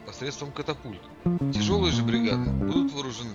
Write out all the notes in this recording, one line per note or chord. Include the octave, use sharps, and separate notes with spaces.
F3
C#3
G#2
E2
A#2
A#3
B2
C2
G2
C#4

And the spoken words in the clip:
посредством катапульт. Тяжелые же бригады будут вооружены